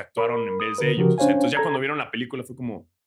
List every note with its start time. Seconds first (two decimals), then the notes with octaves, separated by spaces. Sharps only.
0.17 A#4 B5
0.60 D#6
0.78 D3 A#4 B4
0.97 C#3 F3 F#4 G4 A#4
1.18 C#4 D4 C5 C#5 F5 G#5
1.55 A4 A#5 G#6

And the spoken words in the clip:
actuaron en vez de ellos? O sea, entonces ya cuando vieron la película fue como,